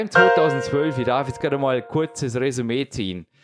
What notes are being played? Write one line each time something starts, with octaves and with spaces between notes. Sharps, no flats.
A#4 C5 F5 F6 G6